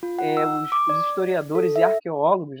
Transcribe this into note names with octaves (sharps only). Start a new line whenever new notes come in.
F4
F#5
E6
D6
D5
A4
E5